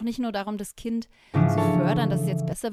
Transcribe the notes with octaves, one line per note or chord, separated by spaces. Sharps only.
G#2 C#3 E3 F3 C#4 D4
E4 A4 C#5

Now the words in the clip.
nicht nur darum, das Kind zu fördern, dass es jetzt besser